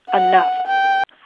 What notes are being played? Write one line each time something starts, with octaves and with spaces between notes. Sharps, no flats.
F#5
G5